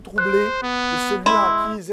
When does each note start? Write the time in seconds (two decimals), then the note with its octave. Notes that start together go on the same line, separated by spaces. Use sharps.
0.18 C5 F#6
0.63 B3
1.26 G#3 E4 C6